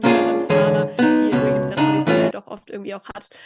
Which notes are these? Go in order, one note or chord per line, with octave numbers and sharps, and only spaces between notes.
A#3 C#4 D4 F4 G#4
D3 E3 G#3 G#4 C#5
B3 D#4
C#2 B2 C#4
C#3 D4 D#4
E3 A3 C#4 F4